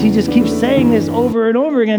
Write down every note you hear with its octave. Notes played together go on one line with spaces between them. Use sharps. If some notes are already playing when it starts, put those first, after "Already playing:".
Already playing: E2 C#3 E3
B3 D4
A3 C#4
A3
G2 E3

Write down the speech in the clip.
He just keeps saying this over and over again.